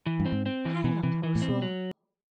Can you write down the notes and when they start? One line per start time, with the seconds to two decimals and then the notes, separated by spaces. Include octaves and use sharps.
0.06 E3
0.20 G2
0.26 C4
0.32 G#2
0.46 C4
0.65 E3
0.84 B2 E3
1.03 C3 E3
1.23 E3
1.35 A2
1.42 C4
1.49 B2
1.62 F#3